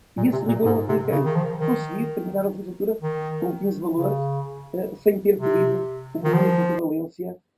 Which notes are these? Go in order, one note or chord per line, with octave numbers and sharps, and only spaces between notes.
A#2
C3
A#2
G#2
C3
C#3
D#3
F3
D#3
D#3
C#3
C3
D#3
F3